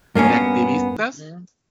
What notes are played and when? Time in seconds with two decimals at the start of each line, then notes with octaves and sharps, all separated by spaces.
0.15 G2 A#3 B3 C#4